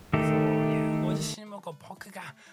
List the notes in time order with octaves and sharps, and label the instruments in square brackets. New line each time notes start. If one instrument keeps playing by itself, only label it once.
[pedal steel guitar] D#3 A3 G4 A4